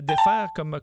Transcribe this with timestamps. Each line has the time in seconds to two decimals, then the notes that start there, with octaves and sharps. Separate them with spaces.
0.09 G5
0.18 A5